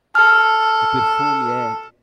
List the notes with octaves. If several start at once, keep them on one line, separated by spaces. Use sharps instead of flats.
A4 F6